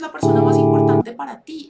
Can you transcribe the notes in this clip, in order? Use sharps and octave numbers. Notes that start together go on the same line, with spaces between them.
A2 D3 E4 G4 G#4